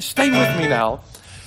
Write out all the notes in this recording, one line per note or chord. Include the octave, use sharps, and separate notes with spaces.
D4
G3 A3 C#4 D4 E4
D3
A4